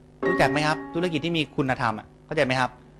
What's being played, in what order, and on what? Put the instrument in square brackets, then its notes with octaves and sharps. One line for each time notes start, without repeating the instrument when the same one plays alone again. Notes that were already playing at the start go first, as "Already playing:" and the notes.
[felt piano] C#4 A#6 [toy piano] G4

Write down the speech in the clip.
รู้จักไหมครับ ธุรกิจที่มีคุณธรรมอะเข้าใจไหมครับ